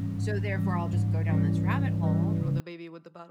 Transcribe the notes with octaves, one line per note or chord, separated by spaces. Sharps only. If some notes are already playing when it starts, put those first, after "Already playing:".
Already playing: G#2 E3 G3 C#4
G#2
E3 G3 C#4
G#2
E3 G3 C#4
G#2
E3 G3 C#4
C#3